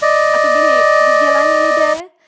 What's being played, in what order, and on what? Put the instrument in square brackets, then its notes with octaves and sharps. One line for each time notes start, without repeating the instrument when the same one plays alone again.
[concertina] D5 D#5